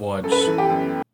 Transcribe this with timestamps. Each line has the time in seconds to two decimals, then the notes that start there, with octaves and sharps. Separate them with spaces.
0.23 F#2 A4
0.32 B4
0.40 A4
0.47 E3
0.58 G4
0.70 F#2